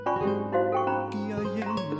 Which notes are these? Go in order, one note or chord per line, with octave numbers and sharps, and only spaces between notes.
C#4 F4 D5 G#5 B5 C#6
G4
D#4 E4 F#4 C5 F5
A4 G5 C#6
C#4 D#4 A#5 B5
A#5 C6 C#6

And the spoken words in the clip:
que hay en